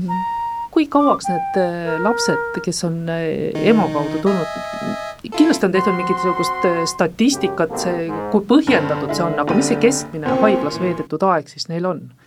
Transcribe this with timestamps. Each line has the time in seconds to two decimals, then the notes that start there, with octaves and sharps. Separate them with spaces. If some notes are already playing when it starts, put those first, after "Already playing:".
0.09 A#5
0.99 D6
1.24 G5
1.84 A#4
3.55 D#3 D#4
4.26 D#5 E5 G#5
5.32 E4 F4 A4
5.76 C4 F#4 F#5 C6
7.30 F#2 C#3 G4
7.69 G#1 B2 A#3 C4 G4 A4
8.07 G#2
8.67 G2 D3 C4
9.09 G#3 E4
9.48 F#1 G4 D#7
10.26 A#2 C4 C#4
10.73 E3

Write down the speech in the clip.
-hmm. kui kauaks need äh, lapsed, kes on äh, ema kaudu tulnud, kindlasti on tehtud mingisugust statistikat, see, kui põhjendatud see on, aga mis see keskmine haiglas veedetud aeg siis neil on?